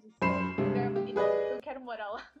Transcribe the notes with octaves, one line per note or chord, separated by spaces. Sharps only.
F#2 C5 B5 C7 E7
G2 C3 G3 G#3
G4
G#4 B4 D5 D#5